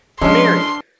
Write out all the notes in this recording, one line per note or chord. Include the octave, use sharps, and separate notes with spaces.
F3 G#3 C#4 D4 F5 C6 E6